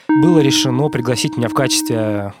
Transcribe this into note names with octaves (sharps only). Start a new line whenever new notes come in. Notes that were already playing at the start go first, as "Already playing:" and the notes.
D#4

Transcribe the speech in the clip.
Было решено пригласить меня в качестве